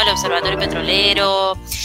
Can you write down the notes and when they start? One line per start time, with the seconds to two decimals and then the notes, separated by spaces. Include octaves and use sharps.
0.02 C#2 A#5 B5
0.24 G4 B4 C#6
0.42 D3 D#3 F#4 G#4 D5
0.57 D#2 G#2 E4 D5 E7
1.14 A2 D#3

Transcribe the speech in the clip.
El Observatorio Petrolero,